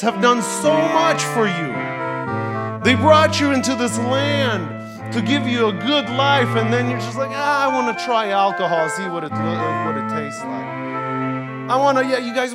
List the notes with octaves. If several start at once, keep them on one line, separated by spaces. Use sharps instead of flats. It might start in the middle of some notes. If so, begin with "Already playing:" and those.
G3 E4
A#4
D3 A3
C4
D5
F5
C3 E4
A#4
A2 G4
A3
G2 A3
E4
E5
E4
A2 E4
A#4
A4
E5
A2 C4
F4
D5
F5
A#2 C4
G4
F4
A3
A3
D4
G5
F4
F4
C5
A4
C4
A2 C4
F4
A4
E5
C3 A#3
E4
A4
E5
A3
E4
E5
G5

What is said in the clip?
have done so much for you. They brought you into this land to give you a good life, and then you're just like, ah, I want to try alcohol, see what it, lo- what it tastes like. I want to, yeah, you guys